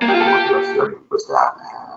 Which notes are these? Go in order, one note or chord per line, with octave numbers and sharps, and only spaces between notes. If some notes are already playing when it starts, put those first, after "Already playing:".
A#3
G4
F4
A4
G4